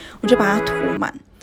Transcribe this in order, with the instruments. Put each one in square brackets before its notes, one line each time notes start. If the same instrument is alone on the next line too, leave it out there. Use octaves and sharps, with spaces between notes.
[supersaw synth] E3 C#4 E4 B4 [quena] G#4